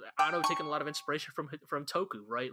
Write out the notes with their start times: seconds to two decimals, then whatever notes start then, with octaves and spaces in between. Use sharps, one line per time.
0.19 G5
0.44 C#6